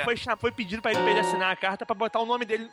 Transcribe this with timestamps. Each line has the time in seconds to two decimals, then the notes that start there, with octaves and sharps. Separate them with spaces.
0.94 F3 F#3 D4 A#5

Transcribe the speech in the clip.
foi, foi pedido pra ele, pra ele assinar a carta pra botar o nome dele,